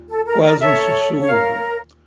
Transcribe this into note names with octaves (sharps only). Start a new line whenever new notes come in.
A4
A#4
A#4 D5
A4 C#5 E5
C#5
A#4 F5